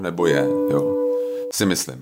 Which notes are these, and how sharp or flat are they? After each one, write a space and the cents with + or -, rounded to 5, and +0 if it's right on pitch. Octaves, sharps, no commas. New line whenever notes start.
D4 +0 B4 +0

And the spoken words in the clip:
nebo je. Jo. Si myslím.